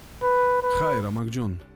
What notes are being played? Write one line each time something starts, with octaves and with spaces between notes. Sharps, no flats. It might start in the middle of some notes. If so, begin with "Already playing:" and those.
B4
B4